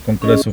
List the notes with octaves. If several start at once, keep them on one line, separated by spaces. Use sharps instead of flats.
C#4 G#4 D#5